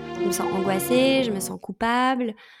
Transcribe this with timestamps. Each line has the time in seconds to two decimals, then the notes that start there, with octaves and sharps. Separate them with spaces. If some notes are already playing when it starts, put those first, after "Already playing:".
Already playing: D#2 F4
0.16 F#3
0.41 F1
0.65 C#3
0.91 D#2
1.16 F#3